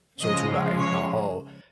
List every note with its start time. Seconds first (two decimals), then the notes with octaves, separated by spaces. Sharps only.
0.21 C#3 F3 G#3 D#5
0.79 C#5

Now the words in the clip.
说出来，然后